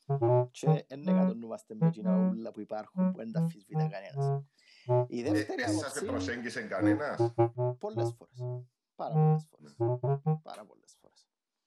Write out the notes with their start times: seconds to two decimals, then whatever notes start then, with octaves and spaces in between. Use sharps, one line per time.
0.09 C#3
0.21 A#2
0.28 B2
0.66 D#3
1.04 F#3
1.81 E3
2.01 F#3
2.97 F#3
3.35 E3
3.74 D#3
4.12 C#3
4.89 B2
5.27 G#2
5.66 G#2
6.04 F#2
6.81 G#2
7.19 A#2
7.38 A#2
7.58 B2
7.96 A#2
8.34 B2
9.11 D#3
9.80 A#2
9.88 B2
10.03 B2
10.07 C#3
10.26 D#3